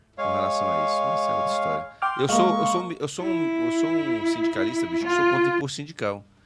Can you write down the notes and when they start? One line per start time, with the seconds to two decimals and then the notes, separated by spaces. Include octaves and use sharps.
0.18 G#3 C#5 F5
2.02 G5 C6 D6 F6
2.29 G#3 A#3 F5 C#6
3.21 E4
5.03 F4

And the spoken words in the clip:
com relação a isso, mas isso é outra história. Eu sou, eu sou, um- eu sou, um, eu sou um sindicalista, bicho, que sou contra imposto sindical.